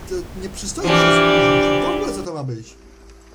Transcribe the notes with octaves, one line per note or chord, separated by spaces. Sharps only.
E3 F3 D4 G4 D5